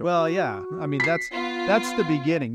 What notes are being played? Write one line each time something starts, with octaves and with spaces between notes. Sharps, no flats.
F#4
B6 C7
B3 F4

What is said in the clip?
well, yeah. I mean, that's that's the beginning.